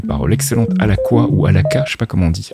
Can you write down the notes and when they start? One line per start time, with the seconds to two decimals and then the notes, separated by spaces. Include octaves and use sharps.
0.03 A3
0.23 C#3
0.52 A#4
0.68 F#3
0.85 A1
0.98 C5
1.14 D4
1.30 D3
1.47 D3
1.65 D#5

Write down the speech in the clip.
par l'excellente Alakwa ou Alaka, je sais pas comment on dit.